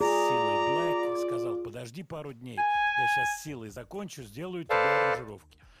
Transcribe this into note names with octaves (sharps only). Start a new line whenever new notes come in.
F4 G#4 D5 A#5
G#5
A4 B4 C5 D5 F5 A5